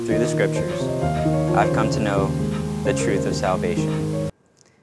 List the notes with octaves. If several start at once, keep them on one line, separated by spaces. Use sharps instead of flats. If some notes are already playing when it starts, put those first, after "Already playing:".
Already playing: A#2
D#3 D#5
D#3
F3 C5
C#5
C3
D#5
D#2 F5
D#5
D#3
C#5
F2 C#5
C5
C#3
C5
C#3
D#2
G#3
G#3
C#3 C5
A#4
D#2
C5
D#2
G#3
D#3
G#2
C#5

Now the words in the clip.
through the scriptures, I've come to know the truth of salvation.